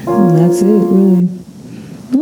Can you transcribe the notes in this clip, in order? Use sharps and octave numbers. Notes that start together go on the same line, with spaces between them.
A#3 C#4 F4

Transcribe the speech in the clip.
that's it, really.